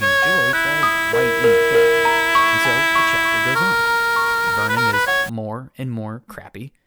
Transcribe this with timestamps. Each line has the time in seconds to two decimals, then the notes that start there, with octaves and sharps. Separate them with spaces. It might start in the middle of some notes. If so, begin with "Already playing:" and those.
Already playing: C#5 D#6
0.22 F#5
0.53 E4 F#6
0.83 D#6
1.13 E4 A#4
1.44 A#4
1.75 A#4
2.05 A#5
2.35 C#6
2.65 G#5
2.95 C#6
3.25 C#6
3.55 A#4 C#6
3.86 A#5
4.16 C#6
4.47 A#5
4.69 B4
4.77 A#4 A#5
4.93 B4
5.07 C#5 F#5